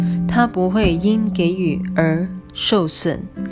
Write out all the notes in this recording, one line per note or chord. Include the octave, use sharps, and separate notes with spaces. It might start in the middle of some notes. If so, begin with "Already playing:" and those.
Already playing: F3
F#3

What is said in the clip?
他不会因给予而受损，